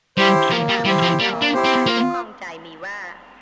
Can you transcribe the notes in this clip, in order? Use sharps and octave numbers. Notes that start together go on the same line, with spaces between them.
G3 E4 G4 C5
F3 A#3
G3
G3 E4 G4 C5
F3
G3 A#3
D4
E4 G4 C5
C4
A#3 F4